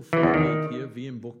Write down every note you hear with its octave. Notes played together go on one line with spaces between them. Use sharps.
E3
E2
D#3